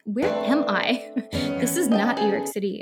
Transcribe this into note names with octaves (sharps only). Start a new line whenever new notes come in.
A3 C4 D4 B4
D#3 B3 C#4
D#5 G5 A5
G#4 A4